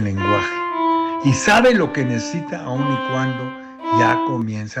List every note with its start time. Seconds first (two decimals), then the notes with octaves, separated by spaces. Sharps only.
0.18 F4
0.69 E4
1.21 C4
1.73 D4
2.76 C4
3.80 E4